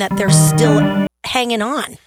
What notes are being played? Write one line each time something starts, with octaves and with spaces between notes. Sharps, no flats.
G3
D#3 D#5
D#3
D4 D5
G3